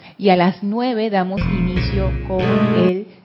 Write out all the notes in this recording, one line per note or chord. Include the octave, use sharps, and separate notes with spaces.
E1 F3
B1 A#2 C#3
G2 B2 D3 G#3 A3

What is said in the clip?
y a las 9 damos inicio con el